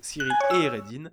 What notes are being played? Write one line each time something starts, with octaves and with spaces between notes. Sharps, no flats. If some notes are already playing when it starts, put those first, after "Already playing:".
F#6
G#5
C#5
E6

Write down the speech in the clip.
Ciri et Eredin.